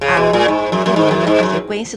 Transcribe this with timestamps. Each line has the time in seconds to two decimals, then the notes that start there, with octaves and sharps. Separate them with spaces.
0.01 C#3
0.17 B2
0.33 A#2
0.48 G#2
0.72 F#2
0.86 F#2
0.96 G#2
1.11 F#2
1.27 G#2
1.43 F#2